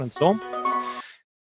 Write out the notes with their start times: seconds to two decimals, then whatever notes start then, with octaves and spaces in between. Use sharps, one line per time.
0.16 F#4
0.41 B3
0.53 D#5
0.65 B3 C#6
0.72 B5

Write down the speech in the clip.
und so.“